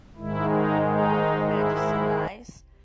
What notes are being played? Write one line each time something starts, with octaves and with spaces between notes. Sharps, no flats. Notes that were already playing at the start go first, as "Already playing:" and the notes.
G#2 D#3 G#3 E4
D#4
D#4
E4